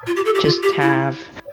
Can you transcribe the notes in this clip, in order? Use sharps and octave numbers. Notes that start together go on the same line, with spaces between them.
F4
G4
A4
G4
F4
G4
E4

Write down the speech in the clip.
Just have,